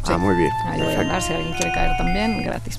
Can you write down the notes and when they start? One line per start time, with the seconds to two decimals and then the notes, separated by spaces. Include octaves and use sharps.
0.16 A5
0.79 D#4 F7 G7
1.08 F4
1.55 F#5 D#7
2.07 C7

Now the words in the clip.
Ah, muy bien, Ahí voy a andar, si alguien quiere caer también, gratis,